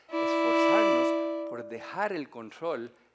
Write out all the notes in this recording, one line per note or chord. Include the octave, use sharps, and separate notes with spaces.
E4 D5